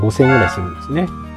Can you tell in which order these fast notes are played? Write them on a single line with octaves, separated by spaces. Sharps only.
F#5 A5 F5 C#5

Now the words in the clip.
5000円ぐらいするんですね。